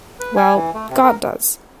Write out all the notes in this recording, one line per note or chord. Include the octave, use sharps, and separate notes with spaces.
B4
G#5
E3
A3
C3
A#4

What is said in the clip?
Well, God does.